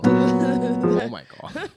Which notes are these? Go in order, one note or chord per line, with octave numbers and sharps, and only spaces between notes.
A#2 F#3 B3 F#4
F3 G#3